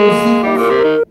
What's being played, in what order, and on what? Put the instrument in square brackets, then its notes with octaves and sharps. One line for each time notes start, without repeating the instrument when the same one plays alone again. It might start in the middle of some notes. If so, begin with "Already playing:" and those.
Already playing: [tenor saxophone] G#3
[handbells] A#3
A#3
[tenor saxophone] G3 [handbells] G4
[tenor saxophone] A#2 [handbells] A#4
[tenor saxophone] C3
[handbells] A#4
[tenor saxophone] D#3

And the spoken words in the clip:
los hijos,